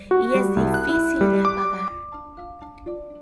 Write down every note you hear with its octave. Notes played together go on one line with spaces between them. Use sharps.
F#4
G3
C2
F#6
E4
G3
D6